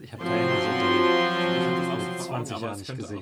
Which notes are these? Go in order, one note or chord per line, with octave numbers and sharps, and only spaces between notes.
F3 F#3 C4 C6